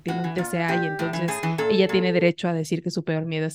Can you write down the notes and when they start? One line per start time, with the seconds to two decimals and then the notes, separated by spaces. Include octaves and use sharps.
0.08 A2 F#4
0.24 E3
0.38 A#2 F4
0.68 A#2 G4
0.99 A2
1.13 E3
1.28 A2 G#4
1.43 E3
1.58 A#2 A4
1.89 A#2